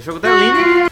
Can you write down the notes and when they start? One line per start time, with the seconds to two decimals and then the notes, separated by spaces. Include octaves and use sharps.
0.25 F#4
0.56 F4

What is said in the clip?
jogo da Lin.